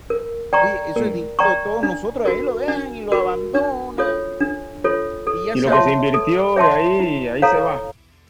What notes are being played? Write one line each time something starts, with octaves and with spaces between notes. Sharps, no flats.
A#4
D5 G5 A#5 C#6
A#4
D5 G5 A#5 C#6
D4
F#4 A#4
D4
F#4 A#4
D4
F4 A4 C#5
D4
F4 A4 C#5
A4
C#5 E5 A5 C6
A4
C#5 E5 A5 C6
E4
A4 C#5 F5 A#5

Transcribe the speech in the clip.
Oye, eso es dinero de todos nosotros, ahí lo dejan y lo abandonan. Y, ya lo que se invirtió, y ahí, ahí se va.